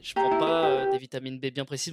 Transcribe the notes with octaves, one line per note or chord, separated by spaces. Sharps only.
G4 A#5
E4
B4
G4
G4